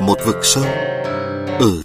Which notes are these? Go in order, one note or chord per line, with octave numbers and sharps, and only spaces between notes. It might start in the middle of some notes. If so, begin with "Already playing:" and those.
Already playing: C3 D#4
F2
C3 D#3 F#3
G2 E4
D3 F#3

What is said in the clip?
một vực sâu. Ừ